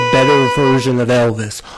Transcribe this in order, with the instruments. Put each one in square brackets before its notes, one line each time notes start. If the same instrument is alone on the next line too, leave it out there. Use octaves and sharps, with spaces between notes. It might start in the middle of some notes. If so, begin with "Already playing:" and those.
Already playing: [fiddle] B4